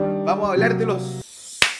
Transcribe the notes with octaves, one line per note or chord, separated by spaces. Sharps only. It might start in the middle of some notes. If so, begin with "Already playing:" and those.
Already playing: D#3 G3 D4
C3 F#3 A#3